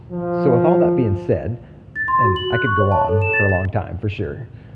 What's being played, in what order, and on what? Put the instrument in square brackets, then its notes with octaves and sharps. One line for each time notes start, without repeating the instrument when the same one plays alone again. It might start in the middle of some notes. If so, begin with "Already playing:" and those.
[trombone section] F3
[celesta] A6
C6
F#4
F#7
F#6
C#6
C#5
A5
A4
E7
A6
A6